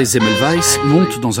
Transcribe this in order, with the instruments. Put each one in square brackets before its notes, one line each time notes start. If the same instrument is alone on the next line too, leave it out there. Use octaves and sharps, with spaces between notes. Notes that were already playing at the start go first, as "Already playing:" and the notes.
[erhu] C5
G#4